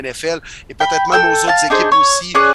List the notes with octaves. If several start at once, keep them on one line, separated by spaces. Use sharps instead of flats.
G5 B5
A4 G5 E6
F5 A5
D4 D#4 G#4 C5
C#5
C#4 G#4 D5 F#6